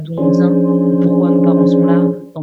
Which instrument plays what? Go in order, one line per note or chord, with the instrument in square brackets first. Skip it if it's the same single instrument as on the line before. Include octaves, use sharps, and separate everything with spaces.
[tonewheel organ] F3 C#4 D4 G#4 C5